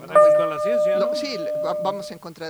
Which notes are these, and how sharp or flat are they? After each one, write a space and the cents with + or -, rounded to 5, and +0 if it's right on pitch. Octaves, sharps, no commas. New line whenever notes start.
D5 +45